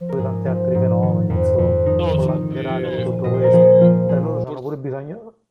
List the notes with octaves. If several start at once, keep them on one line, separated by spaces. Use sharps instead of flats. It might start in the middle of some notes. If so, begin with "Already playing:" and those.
Already playing: F3
A#4
G#2 G#4
F3
G#2
D#3
F2
F2
D#3 D#4
D#3
D#4
D#3
F3 F4
A#2
A#2 D#5
C5
A#4
F3 G#4
F3 F4
F3 G#4